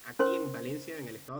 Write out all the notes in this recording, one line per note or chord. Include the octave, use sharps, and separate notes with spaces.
C#4 A#4 C5 C6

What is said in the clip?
aquí en Valencia, en el estado